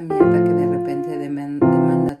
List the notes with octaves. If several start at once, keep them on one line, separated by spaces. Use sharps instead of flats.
G4
A2 F3 F4
C3 E3 F4